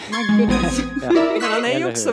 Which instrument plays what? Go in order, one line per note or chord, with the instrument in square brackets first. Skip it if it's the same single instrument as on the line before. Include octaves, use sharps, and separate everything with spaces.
[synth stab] C6 C#6 G#6 A6
G#3
A1 B3 C4 D#6 G#6
E4 A#4 D5 E5
D#5 C6 C#6 E6 F#6 B6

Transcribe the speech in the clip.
My goodness. ja. Men han är ju också?